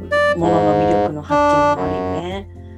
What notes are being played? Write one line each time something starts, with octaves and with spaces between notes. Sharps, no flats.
D5
G#2
D4
F#2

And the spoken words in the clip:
うものの魅力の発見もあるよね